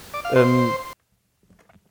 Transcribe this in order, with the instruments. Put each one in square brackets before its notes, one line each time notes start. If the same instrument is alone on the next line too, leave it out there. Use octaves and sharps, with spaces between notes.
[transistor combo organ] D5
F5
C5